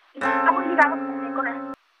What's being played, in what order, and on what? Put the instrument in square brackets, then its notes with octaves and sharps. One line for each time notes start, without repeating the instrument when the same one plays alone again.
[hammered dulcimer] C#3 C4 A4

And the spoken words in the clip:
Y está muy ligado también con el